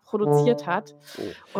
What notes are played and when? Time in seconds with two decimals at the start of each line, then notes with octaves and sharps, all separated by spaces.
0.24 D3